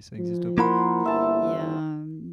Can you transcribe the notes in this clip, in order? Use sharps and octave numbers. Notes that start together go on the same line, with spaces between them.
F3
A#3 E4 A#4 C5 F#5 B5
G1 E5 A5